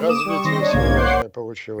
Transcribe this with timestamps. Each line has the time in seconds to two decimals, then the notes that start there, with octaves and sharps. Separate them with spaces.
0.09 D6 D#6 E7
0.25 G3 C#6
0.44 D#3 C4 C6 A#6
0.60 D4 C#5 D#5
0.73 B1 G#2 C#3 A#3 G#6
0.97 C5 C#5 F#5 D6 G6 C7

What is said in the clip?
развитие серьезное получилось.